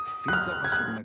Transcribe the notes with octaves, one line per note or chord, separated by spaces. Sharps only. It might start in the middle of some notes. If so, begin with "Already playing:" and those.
Already playing: D#6
F#6
F6
G#6
F#6